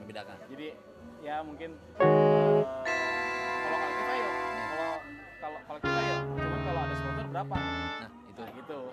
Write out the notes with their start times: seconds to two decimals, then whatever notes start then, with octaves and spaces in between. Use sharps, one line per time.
2.00 D#3 G#3 F#4 C#5
2.85 B2 E4 F5 A5 C6 A6 B6 E7
5.84 D2 C#3 G3 C#4 F4
6.38 D#2 A3 D#4
7.55 E2 G#3 C#4 D4 A4